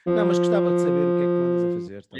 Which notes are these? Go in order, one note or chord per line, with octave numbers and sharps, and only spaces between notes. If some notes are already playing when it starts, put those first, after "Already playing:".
F3